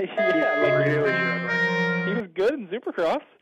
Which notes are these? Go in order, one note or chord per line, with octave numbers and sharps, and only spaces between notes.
G#4 E5 F#5
C#3 F#4 A4 D#5
F3 C4
F3 F#3 A#4